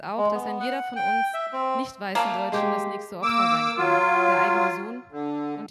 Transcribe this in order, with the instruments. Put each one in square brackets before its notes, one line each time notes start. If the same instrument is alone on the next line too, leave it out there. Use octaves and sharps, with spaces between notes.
[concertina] G#3
B3
F#5
G5
E5
C4
[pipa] A#3 [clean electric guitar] D5 E5 A5
[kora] G#3 G4 G5
[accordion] A#3 D6 E6
F#3 F4
D3